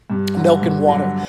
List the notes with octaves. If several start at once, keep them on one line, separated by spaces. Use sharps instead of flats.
G2
D3 F#3
G2
D3 F#3